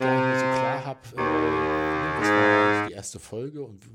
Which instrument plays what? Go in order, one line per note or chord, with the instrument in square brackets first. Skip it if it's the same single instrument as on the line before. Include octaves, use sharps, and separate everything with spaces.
[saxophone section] C3
D#2
G#2